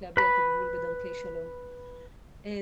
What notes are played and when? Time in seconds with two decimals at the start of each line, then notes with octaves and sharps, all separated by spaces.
0.17 B4 B5